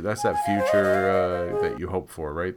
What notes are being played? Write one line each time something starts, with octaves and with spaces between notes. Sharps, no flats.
G#5
G#5
F5
C5
D#5
D#5
F5
D#5
C5
G#4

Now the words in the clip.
That's that future uh, that you hope for, right?